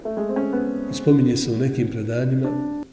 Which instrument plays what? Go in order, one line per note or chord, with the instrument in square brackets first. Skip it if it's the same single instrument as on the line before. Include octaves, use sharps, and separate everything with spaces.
[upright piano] A3
G#3
C4
C#4
C4
B3
D4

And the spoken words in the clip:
I spominje se u nekim predanjima